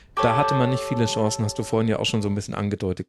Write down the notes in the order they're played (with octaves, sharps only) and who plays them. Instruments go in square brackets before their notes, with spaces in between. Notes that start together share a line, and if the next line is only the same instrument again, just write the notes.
[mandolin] G4 A4 C#5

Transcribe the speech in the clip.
da hatte man nicht viele Chancen, hast du vorhin ja auch schon so ein bisschen angedeutet.